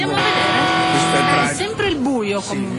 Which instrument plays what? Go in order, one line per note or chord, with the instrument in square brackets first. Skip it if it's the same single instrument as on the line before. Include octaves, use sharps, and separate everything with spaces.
[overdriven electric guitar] E3 F#4